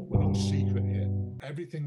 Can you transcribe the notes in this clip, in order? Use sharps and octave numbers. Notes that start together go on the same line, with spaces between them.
G2 B2 G3